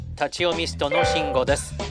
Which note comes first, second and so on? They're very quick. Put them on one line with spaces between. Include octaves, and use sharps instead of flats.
C5 D5 G5 B4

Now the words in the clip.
立ち読みストの慎吾です。